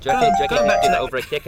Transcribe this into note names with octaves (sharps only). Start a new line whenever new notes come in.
G5
F5
G5
D5
D#5
F5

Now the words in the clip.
Do you reckon, Going- do you reckon he can do that that- over a kick